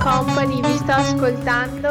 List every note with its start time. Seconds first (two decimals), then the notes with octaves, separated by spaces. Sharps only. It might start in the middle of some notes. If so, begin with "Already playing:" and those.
Already playing: D3 G3
0.10 C#3 C#4
0.28 B2 C#4
0.63 B2 D4
0.98 C#3 C#4